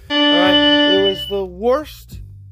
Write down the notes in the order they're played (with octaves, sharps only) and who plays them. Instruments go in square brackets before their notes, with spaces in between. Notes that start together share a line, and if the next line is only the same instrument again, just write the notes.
[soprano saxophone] D4 [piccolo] F#7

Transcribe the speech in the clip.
All right. It was the worst